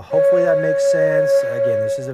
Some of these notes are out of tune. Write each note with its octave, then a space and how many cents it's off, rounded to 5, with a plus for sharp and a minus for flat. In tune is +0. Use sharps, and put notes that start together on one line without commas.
C#5 -5